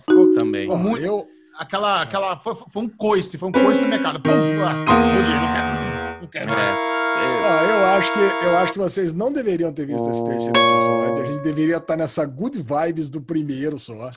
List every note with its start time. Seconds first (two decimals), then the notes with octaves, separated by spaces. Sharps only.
0.08 D#4 F#4
3.54 C4 C#4 B4
4.25 D#3 D#5
4.86 E2 A#3 C6 D#6 D#7
6.49 E4 A#4 F5 C#6
9.92 A#2
10.54 C#5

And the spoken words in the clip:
Ficou, Também. Ficou muito, eu... Aquela, aquela foi, foi, um coice, foi um coice na minha cara. Puf! Ah, Bom dia, não quero, não quero mais. É, é, Ó, eu acho que eu acho que vocês não deveriam ter visto esse terceiro episódio. A gente deveria estar nessa good vibes do primeiro só.